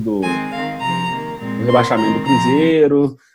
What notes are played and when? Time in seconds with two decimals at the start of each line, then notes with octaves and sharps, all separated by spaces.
0.22 D#3 G#3 C4 G#5
0.51 D#3 C4 F5
0.80 C3 F3 C4 A#5
1.09 D#3 A#3
1.39 A#2 G#3 C4
1.68 A#2 A#3 C6
1.96 D#3 G#3 C4 A#5
2.26 C3 F3 C4 A#5